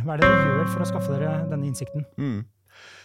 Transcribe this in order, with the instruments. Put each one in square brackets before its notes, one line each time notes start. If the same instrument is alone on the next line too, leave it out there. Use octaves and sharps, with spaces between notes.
[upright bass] A2 F#3 [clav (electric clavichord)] C4 [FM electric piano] C#5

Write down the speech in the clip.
Hva er det dere gjør for å skaffe dere denne innsikten? Mm.